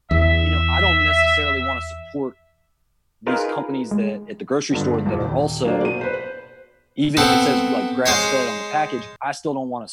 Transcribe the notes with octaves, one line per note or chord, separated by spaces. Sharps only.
E2 E5
D#4 F4 G#4 A#4 B4
G#3
G2 D3 F3 B3
B1 E2 A#2
D#1
F#3 A#3 D4 C5
B2 D#7
B4 C5
B3 C4 A4
G#3 C5 C#5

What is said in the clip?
you know, I don't necessarily want to support these companies that at the grocery store that are also even if it says like grass fed on the package, I still don't want to